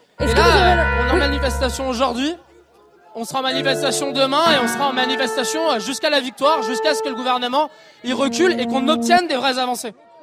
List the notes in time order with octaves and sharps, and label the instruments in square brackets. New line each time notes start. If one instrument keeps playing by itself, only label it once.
[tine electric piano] C#2 [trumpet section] F4 A#4 B4
[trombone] D3 [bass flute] F4 [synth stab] E5 F#6 G#6
[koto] A#3 F#4 F#5
[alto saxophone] A4
A4
[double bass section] A#3